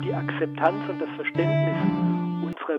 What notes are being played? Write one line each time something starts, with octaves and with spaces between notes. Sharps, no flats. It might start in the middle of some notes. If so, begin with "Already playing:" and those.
Already playing: C#3 D4
D4
D3 E4
F3 D4
G3
F3
D4